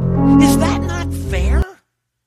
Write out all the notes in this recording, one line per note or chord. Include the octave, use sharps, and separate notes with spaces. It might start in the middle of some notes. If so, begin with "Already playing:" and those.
Already playing: F1 F2 C3
C#4
C2 C3